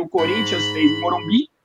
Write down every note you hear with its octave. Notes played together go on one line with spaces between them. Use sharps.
G#2 B5